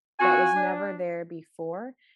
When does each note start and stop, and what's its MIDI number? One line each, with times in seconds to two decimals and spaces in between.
0.20 0.49 60
0.20 0.49 65
0.20 0.49 66
0.20 0.74 80
0.56 0.96 62